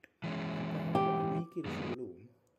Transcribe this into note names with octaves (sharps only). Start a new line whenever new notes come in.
E3 G#3 C#4
G4
F#2 D#3 G#3 B3